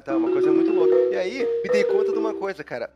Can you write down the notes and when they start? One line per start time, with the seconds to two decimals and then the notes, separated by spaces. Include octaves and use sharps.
0.10 E4
0.27 F#4
0.44 E4
0.56 E4
0.68 F#4
0.80 A#4
0.92 B4
1.40 A#4
1.69 B4
1.80 A#4
1.89 G4
2.13 E4